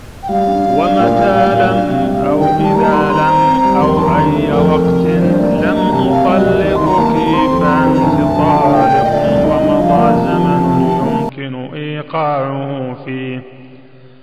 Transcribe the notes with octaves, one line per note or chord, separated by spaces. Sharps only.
G5
G3 F5
D4
D4
D4
A#2
G3
A#2
A#2
D4
C3
G3
D4
D#3 G5
G3
A5
A#3 A#5
D#3 C6
C4 A#5
C4
C4
G3
D#2 C6
D#2 A5
A#5
D3
A3
F2 A#4
F2
C3
F3
D5
G2 C5
A#3 D5
G2 D#5
A#3 A#5
C3 A5
C3 F5
G3 D#5
C2 D5
D5
D#3 D#5
C6
D#3
A#5
A#3 A5
D#3 A#5
A#5
C4 C6
F2
C4 A#5
D#3
A#5
D2 A5
D2
D2
D3
F5
A#2 G5
A#2
D#5
A3 D5
C2
D#4 D#5
G2
F3 F5
A#3
C3 A5
F3
C3
C3
D#3
A#3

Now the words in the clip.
ومتى لم أو إذا لم أو أي وقت لم أطلقك فأنت طالق ومضى زمن يمكن إيقاعه فيه.